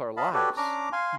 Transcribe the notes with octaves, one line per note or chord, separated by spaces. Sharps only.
D#5 F5 A5 B5
F#4 G4 A4 B4 C#5 D5
C#4 D4 A#5 D6
F5 G#5 C6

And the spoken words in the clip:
our lives. You